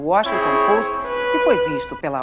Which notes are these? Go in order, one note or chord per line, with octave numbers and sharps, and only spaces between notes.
C4 E4 G#4 C#5
B4